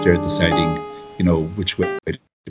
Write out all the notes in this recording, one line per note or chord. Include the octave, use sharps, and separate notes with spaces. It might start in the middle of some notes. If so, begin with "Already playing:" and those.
Already playing: D#3 G3 D4 G#4
G#4
G4